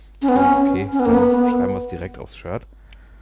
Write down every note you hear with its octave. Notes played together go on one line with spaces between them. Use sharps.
C#4
B3
C#4
C#4
B3
A#3
B3